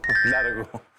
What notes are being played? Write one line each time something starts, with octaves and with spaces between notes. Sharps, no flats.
A#6
A6
G6